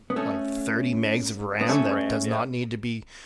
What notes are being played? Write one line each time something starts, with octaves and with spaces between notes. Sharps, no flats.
B3
A3 C#4
B3
A3 C#4